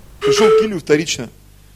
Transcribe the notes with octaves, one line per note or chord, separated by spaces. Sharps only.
G#4
G#4
A4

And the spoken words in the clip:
пришел к Илью вторично.